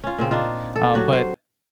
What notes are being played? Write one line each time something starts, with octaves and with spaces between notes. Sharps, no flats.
C#4 F4
A#2 C#3 C4
D4 D#4 F4
A4
F#3 F#4 G4
C5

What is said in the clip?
Um, but